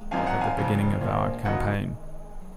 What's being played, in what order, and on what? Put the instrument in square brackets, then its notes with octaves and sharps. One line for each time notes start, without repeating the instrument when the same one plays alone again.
[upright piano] G#1 F#2 F3 C4 D#4 F5 G#5
F#5 A#5
F5 G#5
F1 F2 C#3 F3
A#1 A#2 F3
D#2 C#3 F#3 D#5 F#5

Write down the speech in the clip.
at the beginning of our campaign.